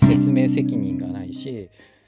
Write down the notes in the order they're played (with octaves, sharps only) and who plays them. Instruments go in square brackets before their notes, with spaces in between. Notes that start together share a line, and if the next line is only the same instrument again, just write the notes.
[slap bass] C3 G3 C4 D4